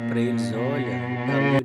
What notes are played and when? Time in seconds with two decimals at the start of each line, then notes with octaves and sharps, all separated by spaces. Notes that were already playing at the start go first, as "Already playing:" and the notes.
Already playing: A#2
0.55 B2
1.28 C#3